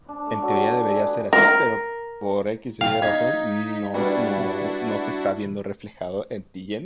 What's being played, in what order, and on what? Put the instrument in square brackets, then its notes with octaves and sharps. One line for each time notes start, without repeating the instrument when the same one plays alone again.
[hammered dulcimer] D4
A3
F#3
G3
E3
G#4
B4
[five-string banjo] A#4
[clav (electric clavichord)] F5 [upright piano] G5
[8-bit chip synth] D#4 B6 [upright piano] D#5 G#6
[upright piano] G3 B4 [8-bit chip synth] D4 E4 F#4